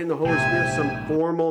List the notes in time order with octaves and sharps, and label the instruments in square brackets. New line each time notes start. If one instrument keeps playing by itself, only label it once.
[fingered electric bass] A#1 G#2 [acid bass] C3 [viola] E5 G#5 [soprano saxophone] G5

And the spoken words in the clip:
in the Holy Spirit some formal